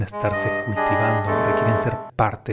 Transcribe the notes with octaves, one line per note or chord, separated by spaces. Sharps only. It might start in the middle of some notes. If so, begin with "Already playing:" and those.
G#3
G2 D#5
G3 D4 G#4 D#5
E2 G2 G#3 A3 A4